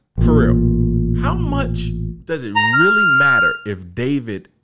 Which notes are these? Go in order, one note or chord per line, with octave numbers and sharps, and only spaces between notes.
A1 A#2
A#5
F6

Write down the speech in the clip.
for real. How much does it really matter if david